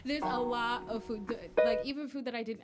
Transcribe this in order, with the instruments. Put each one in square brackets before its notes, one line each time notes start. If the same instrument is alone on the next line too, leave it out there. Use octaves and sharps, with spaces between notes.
[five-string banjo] D#3 F#3
B4 D#5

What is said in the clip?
there's a lot of food, like even food that I didn't.